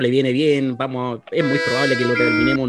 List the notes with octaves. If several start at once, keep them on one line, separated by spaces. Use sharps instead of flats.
E4 B4
D#4 F6 C7 D7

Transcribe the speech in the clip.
le viene bien, vamos, es muy probable que lo terminemos